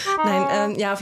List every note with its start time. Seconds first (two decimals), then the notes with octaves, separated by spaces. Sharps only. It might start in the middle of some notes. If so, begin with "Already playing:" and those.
0.06 G4
0.18 D#4
0.30 C#4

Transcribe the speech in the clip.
Nein, ähm, ja, auf